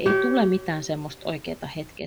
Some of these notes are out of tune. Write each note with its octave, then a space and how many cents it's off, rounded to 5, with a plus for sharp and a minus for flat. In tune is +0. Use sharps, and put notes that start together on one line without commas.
G4 -30 C#5 +0